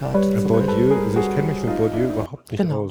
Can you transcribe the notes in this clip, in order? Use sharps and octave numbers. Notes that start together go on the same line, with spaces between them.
D5
G3 B4 C#5
B4
C5
A4 B4
G#4 A#4
F#4 G#4
D#4 F4
D4 E4
D#4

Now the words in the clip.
hat. Ja, Bourdieu, also ich kenne mich mit Bourdieu überhaupt nicht Genau, aus.